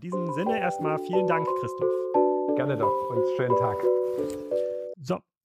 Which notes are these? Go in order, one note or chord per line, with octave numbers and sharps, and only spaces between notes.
D4 G4 C5 C6
B5
G4 B4 D5 G5
G5
D4 F#4 A4
F#4 B4 D5 A5
B5
F#4 C5 C6
F#4 A4 C5
D4 F#4 B4 D5 A5
D4 A4 D5
G4 C5 B5
F#4 C5
G4 B4 D5 B5
F#4 B4 D5
D4 A4 C5
F#4 B4 D5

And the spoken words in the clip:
diesem Sinne erstmal vielen Dank, Christoph. Gerne doch und schönen Tag. So,